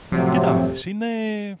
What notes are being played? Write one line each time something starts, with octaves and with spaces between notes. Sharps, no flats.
A2 C3 F3 F#3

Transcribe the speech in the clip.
Κοίτα να δεις, είναι